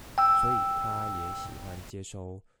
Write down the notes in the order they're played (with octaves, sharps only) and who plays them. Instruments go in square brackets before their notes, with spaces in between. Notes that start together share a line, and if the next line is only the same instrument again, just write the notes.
[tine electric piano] G5 E6